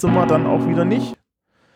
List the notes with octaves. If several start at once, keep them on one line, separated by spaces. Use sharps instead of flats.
B2 A#3 B3 C#4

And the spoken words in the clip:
sind wir dann auch wieder nicht.